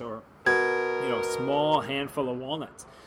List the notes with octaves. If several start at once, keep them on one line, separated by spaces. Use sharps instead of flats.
B2 A#4 G#6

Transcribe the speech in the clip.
Or, you know, a small handful of walnuts.